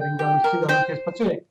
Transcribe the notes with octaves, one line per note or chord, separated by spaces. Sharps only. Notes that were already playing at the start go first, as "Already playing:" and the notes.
Already playing: G5
G4
A#4
C5 G5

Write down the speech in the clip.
ringalluzzite dall'ultima espansione.